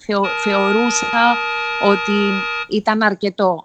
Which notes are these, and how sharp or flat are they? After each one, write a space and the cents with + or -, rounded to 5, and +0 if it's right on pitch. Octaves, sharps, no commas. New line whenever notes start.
A#4 +15 A5 -30 D#6 +10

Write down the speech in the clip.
θεωρούσα ότι ήταν αρκετό.